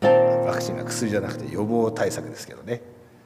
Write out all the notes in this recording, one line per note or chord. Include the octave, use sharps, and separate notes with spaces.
A#2 D#3 C4 F5 G5 A5